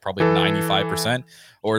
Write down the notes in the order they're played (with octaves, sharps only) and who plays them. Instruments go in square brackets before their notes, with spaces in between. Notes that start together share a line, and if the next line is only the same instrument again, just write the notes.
[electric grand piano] E3 A4